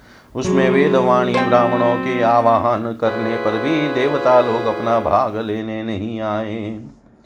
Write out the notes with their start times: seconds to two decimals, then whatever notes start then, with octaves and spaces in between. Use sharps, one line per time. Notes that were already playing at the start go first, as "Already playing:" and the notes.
0.45 F#3 G#3
1.34 C4 C5 G5
3.05 E4 F4 G#4 B4 C#5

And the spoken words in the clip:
उसमें वेदवाणी ब्राह्मणों के आवाहन करने पर भी देवता लोग अपना भाग लेने नहीं आए।